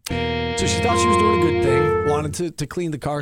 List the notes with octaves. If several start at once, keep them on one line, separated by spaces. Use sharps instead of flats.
E2 B2 A#3
F2 G#2
F4 C6
A4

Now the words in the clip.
So she thought she was doing a good thing, wanted to, to clean the car,